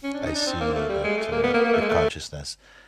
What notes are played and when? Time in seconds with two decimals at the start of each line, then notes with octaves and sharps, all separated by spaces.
0.04 C#4
0.14 D4
0.25 D#4
0.35 D4
0.47 C4
0.61 A#3
0.75 A3
0.89 G3
1.04 G#3
1.18 A3
1.32 A#3
1.43 B3
1.54 A#3
1.64 A#3
1.73 A3
1.80 G#3
1.89 A3